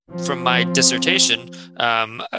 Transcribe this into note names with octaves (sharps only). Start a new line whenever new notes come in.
F3 C4